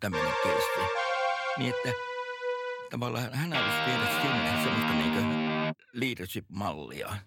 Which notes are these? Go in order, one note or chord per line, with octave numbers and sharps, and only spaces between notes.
A#4 C5 C#5 A5 D6
C5 F5 G5 C#6
B4
D#2 A#3